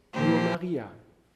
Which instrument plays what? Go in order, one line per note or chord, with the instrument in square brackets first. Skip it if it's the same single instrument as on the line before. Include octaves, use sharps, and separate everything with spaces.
[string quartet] A#2 F3 A#3 G4 C5